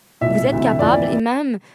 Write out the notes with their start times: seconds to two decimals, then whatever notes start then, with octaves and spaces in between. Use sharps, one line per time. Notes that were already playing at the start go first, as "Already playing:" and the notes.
0.21 C2 A#2 E5
0.50 D2 C3 E3
0.79 F2 E3 D5